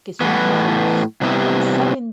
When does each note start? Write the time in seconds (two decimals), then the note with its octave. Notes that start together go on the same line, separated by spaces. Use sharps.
0.21 A2 E3 B3
1.21 C3 G3 B3 E4